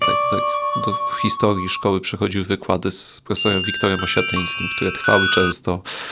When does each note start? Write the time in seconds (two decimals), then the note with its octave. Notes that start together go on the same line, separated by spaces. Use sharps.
0.02 D5 C#6
3.37 F7
3.64 G6
3.99 E6
4.16 D7
4.36 C#6
4.60 E7
4.76 D7
5.04 F#6
5.28 D#6